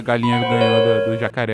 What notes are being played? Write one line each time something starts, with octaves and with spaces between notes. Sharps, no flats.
B5
F#5
C5
A#4
C#5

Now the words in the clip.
galinha ganhou do, do jacaré